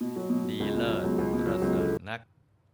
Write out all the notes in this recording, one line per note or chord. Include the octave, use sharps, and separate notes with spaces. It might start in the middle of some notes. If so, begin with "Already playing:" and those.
B2
F#3
B2
B2
C#2
B2
F#3
C#2
C#2
B2
F#3
C#2
D3